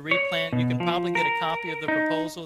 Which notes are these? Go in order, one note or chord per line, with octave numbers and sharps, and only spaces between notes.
C#5
B2
F3
A#4
D#4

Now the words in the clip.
replant. You can probably get a copy of the proposal